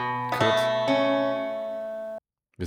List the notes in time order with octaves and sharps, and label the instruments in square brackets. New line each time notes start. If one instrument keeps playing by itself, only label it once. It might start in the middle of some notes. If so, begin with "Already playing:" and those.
Already playing: [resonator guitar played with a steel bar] B2
[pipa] B3
[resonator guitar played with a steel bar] B2 [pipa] A3
[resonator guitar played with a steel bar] C#4